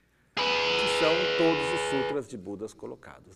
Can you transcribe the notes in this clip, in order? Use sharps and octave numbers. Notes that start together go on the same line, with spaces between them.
G#4 B4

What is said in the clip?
que são todos os sutras de Budas colocados.